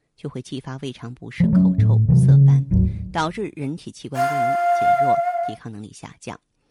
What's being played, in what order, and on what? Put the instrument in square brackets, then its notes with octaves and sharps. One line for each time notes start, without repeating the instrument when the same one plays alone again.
[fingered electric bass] F3 A3
F#3 C#4
A2
C3 E3 F#3
C#3
D1 G#1 F#3
[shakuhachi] F5